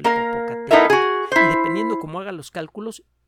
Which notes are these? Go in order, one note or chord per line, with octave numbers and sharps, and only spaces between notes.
A#3 A#4 F5
B3 D#4 E4 A4 A#4 E5
F#4 G#4
E4 C5